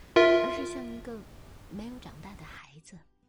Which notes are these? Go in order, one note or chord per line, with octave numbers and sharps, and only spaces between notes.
F4 A#4 E5